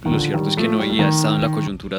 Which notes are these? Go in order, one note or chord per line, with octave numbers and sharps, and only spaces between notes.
D#3
D3 F3
D#3 G3
F3 A3
G3
A3
D#3